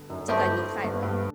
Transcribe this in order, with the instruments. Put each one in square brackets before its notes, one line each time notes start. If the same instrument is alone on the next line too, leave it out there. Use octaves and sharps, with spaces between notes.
[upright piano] F#2
[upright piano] G2 [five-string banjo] A3 C4 E4 G4 D#5
[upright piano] G2
G2